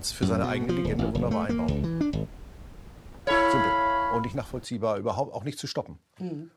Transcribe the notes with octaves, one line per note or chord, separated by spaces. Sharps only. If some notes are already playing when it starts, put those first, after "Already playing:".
F#2
B2
F3
D#1
A1
F#1
A3
A#3
C#2
E3
D4
G#1
E4 A4 C#5 F5 B5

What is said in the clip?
es für seine eigene Legende wunderbar einbauen. Simpel und nicht nachvollziehbar, überhaupt auch nicht zu stoppen, mhm.